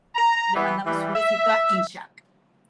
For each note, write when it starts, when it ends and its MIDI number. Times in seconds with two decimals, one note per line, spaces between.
0.15 0.55 82
0.55 0.75 52
0.55 0.75 59
0.85 1.14 52
0.85 1.14 55
1.14 1.83 76